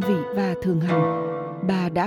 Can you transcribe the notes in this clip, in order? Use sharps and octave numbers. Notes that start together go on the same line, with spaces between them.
B3 F#5
D3 E3 A3 A#3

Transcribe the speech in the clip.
vị và thường hằng, bà đã